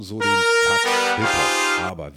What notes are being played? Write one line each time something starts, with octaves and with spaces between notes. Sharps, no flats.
A#4
G3 B3
D#4 F4 G4 G#4 C5 F5